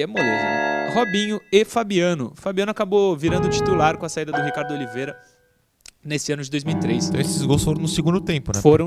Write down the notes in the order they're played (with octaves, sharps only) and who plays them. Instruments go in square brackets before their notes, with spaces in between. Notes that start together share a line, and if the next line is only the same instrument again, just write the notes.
[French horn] D2 [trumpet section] F5 A5 A#5 [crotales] G#6 B6 E7
[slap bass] D#1 G#1 [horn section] G#4
[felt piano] B4 F#5 F#6 G6
[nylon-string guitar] G2 D#3 E3 F#3 G3